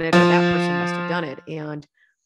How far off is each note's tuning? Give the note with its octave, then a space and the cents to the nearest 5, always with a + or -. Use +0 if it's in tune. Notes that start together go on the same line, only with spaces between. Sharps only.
F3 +0 F4 +0